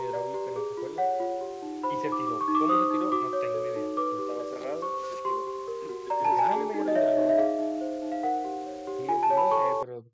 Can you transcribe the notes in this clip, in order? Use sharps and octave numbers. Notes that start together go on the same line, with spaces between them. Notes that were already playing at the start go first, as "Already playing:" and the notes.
Already playing: G4 B4 A#5
D5
G4
G#4
F4
C#5 F#5
F4
G4
D#4
C5 B5
D#4
D6
G4 D6
C#6
D#4
D6
C5 D#6
D#4
F#4 D6
C#5
A4
D#4
B4 D6
G4
D5
G4
C5 C#6
C5
G4 C6
G4
A#4
F#4
D5 A#5
A5
F#4
G#5
G#4
D#4
D#5
C#5 E5
D#4
E5
G#4 F5
D#4
C5
D#4
F5
A#4 F#5
G4
C#5
G4
F4 G#5
A5
C#5
B5
A4 C#6